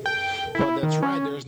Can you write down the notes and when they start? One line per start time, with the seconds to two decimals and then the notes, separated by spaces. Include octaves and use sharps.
0.06 G5
0.55 E4
0.83 D#3
1.03 C#4